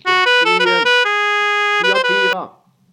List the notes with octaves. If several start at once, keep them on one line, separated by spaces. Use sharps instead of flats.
F#4
B4
A4
B4
A#4
B4
G#4
B4
C5
B4